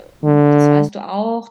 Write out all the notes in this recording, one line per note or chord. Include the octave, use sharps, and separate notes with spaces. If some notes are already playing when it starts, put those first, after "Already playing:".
D3